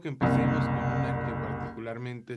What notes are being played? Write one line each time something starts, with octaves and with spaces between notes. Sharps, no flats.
F#1 C2